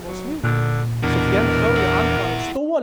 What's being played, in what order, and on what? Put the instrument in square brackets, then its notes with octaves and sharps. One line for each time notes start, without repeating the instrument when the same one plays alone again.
[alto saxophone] F#3
[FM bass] A#2 [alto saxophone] D3
[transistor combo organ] E2 D4 [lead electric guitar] B2 [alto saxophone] A#4
[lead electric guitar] E4 F#5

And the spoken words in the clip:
vores liv. Sofian Thauri og andre store